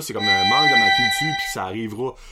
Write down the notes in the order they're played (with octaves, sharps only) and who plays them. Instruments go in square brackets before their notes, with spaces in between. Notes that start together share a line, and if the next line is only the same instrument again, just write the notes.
[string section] G5 B6